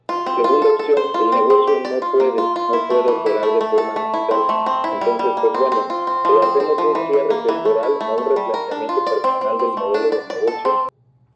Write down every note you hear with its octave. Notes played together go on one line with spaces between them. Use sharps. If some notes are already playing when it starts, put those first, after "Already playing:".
F4
C4
F4
A4
A4
C5
F4
C4
C4
G4
D5
F4
A#3
F4
F4
E4
A3
E3
E4
A3
A3
A4
A3
E4
C4
A3
C4
E4
G3
G3
A#3
C4
C4
F4
C4
F3
C4
C4
F3
E3
E3
A#3
E3
A3
E4
A3
A3
G3
A#4
D4
F4
D5
C4
C4
C4
A3
D4
D5
D5
A4
C4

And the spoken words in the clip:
Segunda opción, el negocio no puede, no puede operar de forma digital. Entonces, pues bueno, o hacemos un cierre temporal o un replanteamiento personal del modelo de negocio,